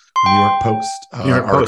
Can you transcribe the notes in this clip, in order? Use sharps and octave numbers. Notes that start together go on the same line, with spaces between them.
C6
G5
G5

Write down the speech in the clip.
New York Post. Uh, New York article.